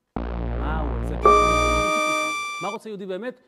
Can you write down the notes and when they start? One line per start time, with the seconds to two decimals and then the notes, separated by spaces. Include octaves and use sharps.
0.16 A#1
1.25 D#4 G#4 D6